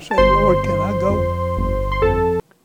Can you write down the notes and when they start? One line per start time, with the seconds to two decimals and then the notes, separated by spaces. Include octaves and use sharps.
0.11 A5
0.18 G1 C5 C6
0.63 G1
1.10 F2
1.57 G1
1.92 C6
2.02 F2 A4 A5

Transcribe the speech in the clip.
say, Lord, can I go?